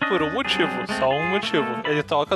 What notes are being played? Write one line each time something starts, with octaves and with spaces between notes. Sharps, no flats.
C#4 D4 D#5
F#3 G3 C4 D4 G#4
G#3 A3 C4
F4 G#4
A3 A#3 A4
D#3 F4 D5 E5 B5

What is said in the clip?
por um motivo. Só um motivo. Ele toca